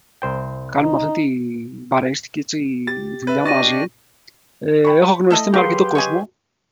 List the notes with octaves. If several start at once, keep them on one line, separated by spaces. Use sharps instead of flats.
C2 C5 G5
D#4
G4 A6
B4 E5
D4 G4 D5 D#5 C#6 A6 A#6 D#7
G5 B5 C#6
A3 E4 A4 D#5
F#3 G4 G#4 A#4 B4 F5 C6
C#5 D#5 G#5